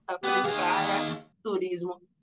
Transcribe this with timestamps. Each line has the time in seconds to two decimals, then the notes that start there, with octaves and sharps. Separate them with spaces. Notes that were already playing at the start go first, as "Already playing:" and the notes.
0.24 B3 G4 B4
0.44 D#2 G#4 F5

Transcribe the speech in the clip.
Da coisa de praia, turismo.